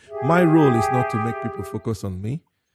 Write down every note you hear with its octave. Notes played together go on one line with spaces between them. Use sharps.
G4 G#4 E5